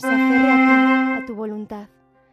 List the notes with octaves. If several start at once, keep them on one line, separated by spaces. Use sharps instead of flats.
C4 C5